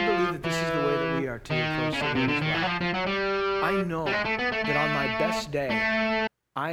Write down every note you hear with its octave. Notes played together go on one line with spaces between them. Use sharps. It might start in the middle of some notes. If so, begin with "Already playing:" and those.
Already playing: F3
E3
D#3
C#3
D3
C3
D3
D#3
E3
F#3
F3
F3
F#3
G3
G3
G#3
A3
B3
A3
A3
A3